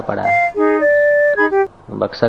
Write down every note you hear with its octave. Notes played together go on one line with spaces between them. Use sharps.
F5
D#4 G#4
D5
D#4 G#4 B5 G#6
G4